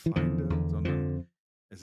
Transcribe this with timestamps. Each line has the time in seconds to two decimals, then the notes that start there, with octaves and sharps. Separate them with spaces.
0.06 E3
0.16 E2 D3 F3
0.50 E2 D3
0.85 F2 D3 F3